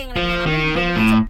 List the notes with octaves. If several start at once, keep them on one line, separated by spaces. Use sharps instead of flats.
F3
D#3
F3
A2